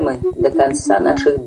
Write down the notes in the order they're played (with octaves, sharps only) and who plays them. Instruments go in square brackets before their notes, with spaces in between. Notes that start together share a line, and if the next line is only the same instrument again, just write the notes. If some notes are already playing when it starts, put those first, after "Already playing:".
[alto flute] F#4
F4
E4
D4
D4
C#4